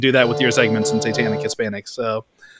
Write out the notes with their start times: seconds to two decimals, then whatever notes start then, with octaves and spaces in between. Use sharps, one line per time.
0.21 D3 F3 A3 D4
0.52 D3 F3 A3 D4
0.82 D3 F3 A3 D4
1.12 D3 F3 A3 D4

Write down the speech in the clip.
do that with your segments in satanic hispanics so